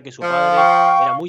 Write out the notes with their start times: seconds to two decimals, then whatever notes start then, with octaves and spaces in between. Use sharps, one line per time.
0.22 F3 F5
0.57 G5 C#6